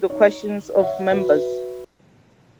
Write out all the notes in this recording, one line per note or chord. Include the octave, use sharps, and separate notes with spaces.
D#4 C#5
C#5 E5 F#5
F#4 B4 E5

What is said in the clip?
the questions of members?